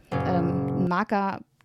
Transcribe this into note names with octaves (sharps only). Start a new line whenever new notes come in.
F#1 A#2 C#4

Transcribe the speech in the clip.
ähm, Marker